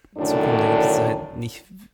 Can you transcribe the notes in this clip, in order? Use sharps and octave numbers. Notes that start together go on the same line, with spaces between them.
F#2 A2 D3 D#3 D4